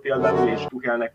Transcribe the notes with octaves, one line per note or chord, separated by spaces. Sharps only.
F#2 D3
A4
F#4
G#3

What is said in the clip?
például, és Tuhelnek